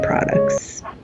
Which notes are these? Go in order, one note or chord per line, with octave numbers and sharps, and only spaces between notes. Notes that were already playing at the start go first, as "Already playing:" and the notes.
Already playing: C#3 D#5
G#3 C#5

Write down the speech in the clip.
products.